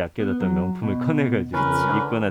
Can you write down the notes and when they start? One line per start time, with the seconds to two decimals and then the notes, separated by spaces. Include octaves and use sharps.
0.20 B3
0.41 F#3
0.83 B2
1.53 C#2 C#4 A#4 B4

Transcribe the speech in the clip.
아껴뒀던 명품을 꺼내가지고 그쵸. 입거나